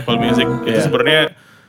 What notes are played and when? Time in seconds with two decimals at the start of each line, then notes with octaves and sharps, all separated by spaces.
0.09 C2 A#3
0.25 B3 E4 A#4
1.07 D#4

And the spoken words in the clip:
Apple Music. bener. Itu Iya. sebenarnya